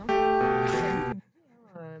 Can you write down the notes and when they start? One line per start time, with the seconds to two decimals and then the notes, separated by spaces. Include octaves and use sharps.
0.09 A3 G4
0.41 B2
0.73 B2